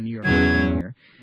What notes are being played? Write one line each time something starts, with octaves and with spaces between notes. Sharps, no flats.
E2 F#3 C#4 G#6